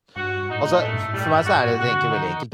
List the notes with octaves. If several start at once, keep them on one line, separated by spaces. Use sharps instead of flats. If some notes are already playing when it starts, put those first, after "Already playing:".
G2 F#4
G2
A2 D#4
A2
A#2 A3
G2
A2
G3
G2
A2
G2 F#4
A2
A#2
C3 F#4
D3
D3
D#3 D#4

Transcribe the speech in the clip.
Altså, For meg så er det egentlig veldig enkelt.